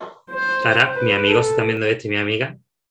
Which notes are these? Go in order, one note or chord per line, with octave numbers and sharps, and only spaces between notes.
C5
B4
A4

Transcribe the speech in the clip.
Cara, mi amigo, si están viendo esto y mi amiga,